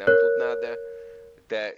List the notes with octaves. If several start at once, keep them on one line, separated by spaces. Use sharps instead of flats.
A#4 C#5 F#6